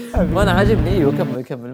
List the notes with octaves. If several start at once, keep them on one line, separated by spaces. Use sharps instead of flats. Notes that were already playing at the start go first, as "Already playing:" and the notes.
A#2 F#3
E3
F3
C#3 G3
G#3
A3
D3 A3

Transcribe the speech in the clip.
وأنا عاجبني. إيوه كمل كمل.